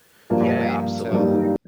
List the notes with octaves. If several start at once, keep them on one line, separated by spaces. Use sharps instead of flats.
G2 F3 A#3
G2 G3 A#3 D#4